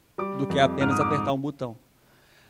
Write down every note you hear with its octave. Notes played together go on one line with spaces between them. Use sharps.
G3 D6
F2
G#2 F6
D#6
D6
D#6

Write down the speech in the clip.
do que apenas apertar um botão.